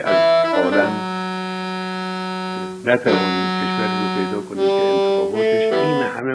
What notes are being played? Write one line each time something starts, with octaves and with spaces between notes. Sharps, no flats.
E3 E4
E4
D4
C4
D3 D4
F#3
D3 F#3
G3
A3
E3 G3 B3